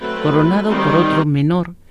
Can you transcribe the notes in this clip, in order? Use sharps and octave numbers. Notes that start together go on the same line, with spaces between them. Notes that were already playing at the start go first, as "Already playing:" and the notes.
Already playing: F#3 A3 C4 A4 B4
D#3 G3 C4 D#4